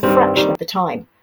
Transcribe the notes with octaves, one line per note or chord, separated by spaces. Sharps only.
G2 D#3 G3 C4
D#3 G3